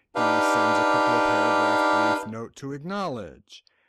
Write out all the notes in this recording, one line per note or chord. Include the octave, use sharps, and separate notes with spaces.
D4 D#4 G4 B4 F5